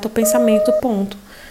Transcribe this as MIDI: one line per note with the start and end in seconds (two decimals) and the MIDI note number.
0.22 0.79 75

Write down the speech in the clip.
teu pensamento, ponto.